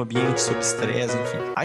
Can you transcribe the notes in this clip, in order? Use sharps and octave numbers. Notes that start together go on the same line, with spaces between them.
A#2 F#4 A#4
G#4 B4
A#4 C#5
A#2 A#4 C#5
B2
B2 B4 D#5
A#4 C#5
F#4